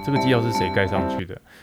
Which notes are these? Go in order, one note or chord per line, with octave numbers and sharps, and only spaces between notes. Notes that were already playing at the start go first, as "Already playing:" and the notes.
Already playing: G2 A5
G3 C4 E4 A5
G2 A5
G3 C4 E4